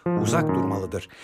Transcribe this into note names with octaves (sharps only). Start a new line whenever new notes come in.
F3
G#2
A#2
D#3
F#2